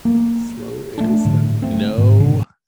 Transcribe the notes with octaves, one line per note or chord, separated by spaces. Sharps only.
A#3
A3 D4
A2 D3
A3 C4
G#2 D#3
A#2 C#3